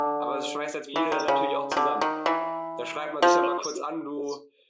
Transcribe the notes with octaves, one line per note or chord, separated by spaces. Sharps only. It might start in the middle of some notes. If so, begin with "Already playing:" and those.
Already playing: D3
E3
D#3
C#3
D#3
D3
D#3
E3
F3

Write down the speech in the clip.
Aber es schweißt als Brüder natürlich auch zusammen. Da schreibt man sich dann mal kurz an, du,